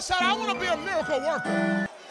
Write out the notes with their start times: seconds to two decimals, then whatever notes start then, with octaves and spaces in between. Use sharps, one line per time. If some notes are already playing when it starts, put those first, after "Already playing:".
0.20 A#3 B4
0.54 D2 D7
1.00 F#5
1.45 F3 G3 D4 E4 G5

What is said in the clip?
shout, I want to be a miracle worker.